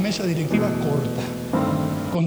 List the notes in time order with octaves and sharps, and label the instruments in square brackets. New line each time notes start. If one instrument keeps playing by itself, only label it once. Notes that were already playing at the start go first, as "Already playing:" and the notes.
Already playing: [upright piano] B1 A2 E3
F#1 E2 B2 A3
G1 G2 D#3 A3 C4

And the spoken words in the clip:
mesa directiva corta, con